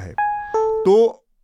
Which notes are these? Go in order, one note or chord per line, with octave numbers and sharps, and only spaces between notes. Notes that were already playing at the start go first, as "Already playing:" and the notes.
G#5
A4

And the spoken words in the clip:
है तो